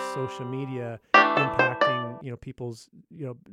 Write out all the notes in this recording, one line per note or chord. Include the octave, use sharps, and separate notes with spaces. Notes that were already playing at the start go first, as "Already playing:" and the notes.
Already playing: G3 C4
E3 A3 D4 G4
A4
C5
D5